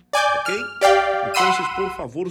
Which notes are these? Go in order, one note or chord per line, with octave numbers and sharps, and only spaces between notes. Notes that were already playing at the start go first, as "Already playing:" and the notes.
D5 G#5 D6 G6
F6
G4 D5 F5 G5
F#5 B5 C6 E6 D#7